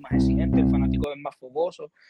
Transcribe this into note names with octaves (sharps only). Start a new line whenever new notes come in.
C2 B2 G3 C4 E4
C2 B2 G3 C4 E4